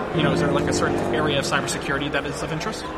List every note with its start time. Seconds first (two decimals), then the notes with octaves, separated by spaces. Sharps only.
0.14 G1 D3 E3 A#3 F4